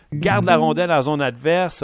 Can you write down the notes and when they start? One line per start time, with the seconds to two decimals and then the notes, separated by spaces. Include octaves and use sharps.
0.12 D3
0.22 F3
0.31 A#2
0.40 F3
0.49 A#3